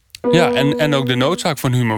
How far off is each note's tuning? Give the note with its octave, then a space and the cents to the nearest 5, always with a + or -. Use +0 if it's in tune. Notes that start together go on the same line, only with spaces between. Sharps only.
B3 -30